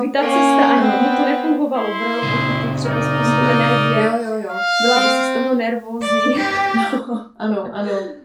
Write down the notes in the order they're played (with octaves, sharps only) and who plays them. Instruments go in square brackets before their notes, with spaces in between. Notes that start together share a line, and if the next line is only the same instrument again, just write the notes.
[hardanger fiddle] A#3 C#4
B3 C4
[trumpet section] E4 C6
[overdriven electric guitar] A#2 C#3
[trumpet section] D#4 A#4 D5
[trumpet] F5
[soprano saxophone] C4
[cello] D5
G4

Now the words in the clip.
být ta cesta, ani ano. mu to nefungovalo, bralo by ti to třeba spoustu mm-hmm. energie, jo, jo, jo. byla by si z toho nervózní. No, ano, ano.